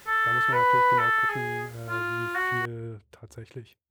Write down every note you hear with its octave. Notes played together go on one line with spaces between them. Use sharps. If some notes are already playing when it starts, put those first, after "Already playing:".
A4
B4
A4
G#4
F4
F#4